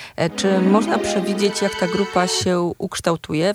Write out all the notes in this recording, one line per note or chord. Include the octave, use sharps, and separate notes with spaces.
G#3 B3 C#4 D#4
G#3 F4 G4 D#5
A4 B5 F#6 G6 C#7
F#4 A4 A#5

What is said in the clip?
E, czy można przewidzieć, jak ta grupa się ukształtuje?